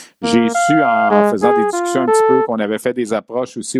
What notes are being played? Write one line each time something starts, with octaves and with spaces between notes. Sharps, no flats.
A#3
F5
G#3
G#4
F4
A4